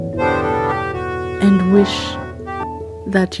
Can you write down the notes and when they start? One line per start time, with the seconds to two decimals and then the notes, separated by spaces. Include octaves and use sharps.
0.18 D3 G3 B3 D4 C5
0.43 A4
0.69 G4
0.93 F#4
1.70 D3 F#3 A3 C4
2.46 G4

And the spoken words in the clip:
and wish that